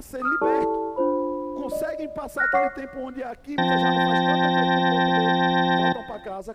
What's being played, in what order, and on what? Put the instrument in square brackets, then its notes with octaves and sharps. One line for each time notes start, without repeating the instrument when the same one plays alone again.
[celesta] D#6 F6
E4 G4 A4 D5 A5 C#6
D4 F4 C5 B5
D5 D#5
F6 F#6 A#6
C#5 F#5 C#6 D6 C7
[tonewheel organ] F3 C4 G5 A5 A#6